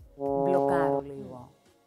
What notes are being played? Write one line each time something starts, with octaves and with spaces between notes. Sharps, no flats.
C#3